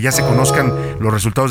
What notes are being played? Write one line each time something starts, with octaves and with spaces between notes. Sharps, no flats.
C#2 C#3 E3 A4
G#4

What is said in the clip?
ya se conozcan los resultados